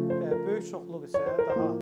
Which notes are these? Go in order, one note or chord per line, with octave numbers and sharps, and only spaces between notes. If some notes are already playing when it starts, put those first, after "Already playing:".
Already playing: C#3 F3 A3
C5
A#4
C#5
C5
A#4
C5
A2 F3 A#3